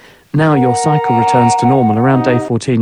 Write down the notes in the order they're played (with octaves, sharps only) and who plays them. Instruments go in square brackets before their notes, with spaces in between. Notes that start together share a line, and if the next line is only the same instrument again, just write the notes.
[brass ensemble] A#4 A#5 [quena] F#5
[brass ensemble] C3 D#4